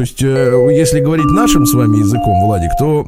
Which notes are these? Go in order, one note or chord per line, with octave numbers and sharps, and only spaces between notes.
B4
D4
F5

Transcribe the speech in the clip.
есть, э, если говорить нашим с вами языком, Владик, то